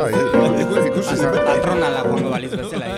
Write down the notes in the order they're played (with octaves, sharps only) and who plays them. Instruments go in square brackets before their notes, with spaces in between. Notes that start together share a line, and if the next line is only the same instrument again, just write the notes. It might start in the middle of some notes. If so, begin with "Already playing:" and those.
Already playing: [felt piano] A#4
B4
A#2 G3 A#3 A#4 C5
A#4 C5
B4
D5
B4 C#5
B4
B2 F#3 A3 A#4